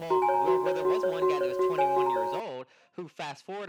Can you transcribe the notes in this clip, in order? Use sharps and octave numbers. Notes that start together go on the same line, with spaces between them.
F#4 A#5
G#5
C#5
A#5
F#4
C#5
F#4
C#5
F#4
C#5
F#4
C#5 G#5
F#4
A#5
C#5